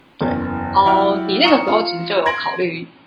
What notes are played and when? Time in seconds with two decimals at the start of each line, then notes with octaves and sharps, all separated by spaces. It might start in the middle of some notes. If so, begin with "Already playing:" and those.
0.21 F#1 E2
0.85 F#3 E4 D5 F#5 G5 F6
1.44 A#5 C#6 D#6 C#7 E7
1.67 F4
2.26 C6 G#6 A#6 D7 F#7